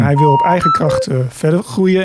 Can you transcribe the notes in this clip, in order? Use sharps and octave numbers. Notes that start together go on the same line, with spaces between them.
A#5
E6
C5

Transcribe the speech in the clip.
Hij wil op eigen kracht eh, verder groeien.